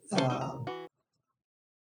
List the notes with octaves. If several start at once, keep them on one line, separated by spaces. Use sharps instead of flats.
A3 C#4 F4 C5 A5
G3 D#4
A#5
E3 F#4